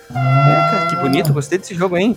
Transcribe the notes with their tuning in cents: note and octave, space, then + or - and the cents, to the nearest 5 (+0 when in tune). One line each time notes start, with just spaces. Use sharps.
F5 -45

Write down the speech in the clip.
Ah, É, cara, que bonito, gostei desse jogo, hein?